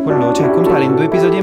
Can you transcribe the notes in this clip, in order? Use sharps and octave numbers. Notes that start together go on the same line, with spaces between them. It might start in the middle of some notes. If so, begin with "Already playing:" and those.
Already playing: C#4 E4
D4 F#4
F#4
E4 G4
F#4 A4
F#4 A4
E4 G4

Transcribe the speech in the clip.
quello, cioè compare Sì. in due episodi e